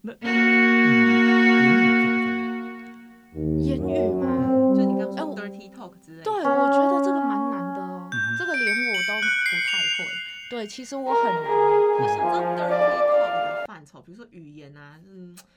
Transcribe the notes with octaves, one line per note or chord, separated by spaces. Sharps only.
A#3 F#4
D#2
F#2
C4
G3
C#4
G6
D7
C#7
F#7
F#6
C7
F7
A#4
G#4
G#5
F3
D5
F5